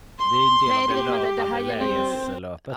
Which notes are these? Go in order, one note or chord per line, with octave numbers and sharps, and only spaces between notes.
C6
G4
C4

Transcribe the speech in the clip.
Det är en del Nej, av det det, löpande Det här gäller ju- lägeslöpet.